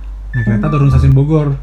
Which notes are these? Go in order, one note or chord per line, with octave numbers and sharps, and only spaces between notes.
A6
G#3
D6
D#2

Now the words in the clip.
naik kereta turun stasiun Bogor.